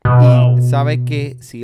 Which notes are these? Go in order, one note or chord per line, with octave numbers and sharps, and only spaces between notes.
B2